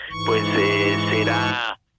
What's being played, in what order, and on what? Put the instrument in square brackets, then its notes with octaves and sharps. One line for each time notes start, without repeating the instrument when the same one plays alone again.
[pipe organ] G#2 E3 C#6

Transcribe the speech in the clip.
pues eh, será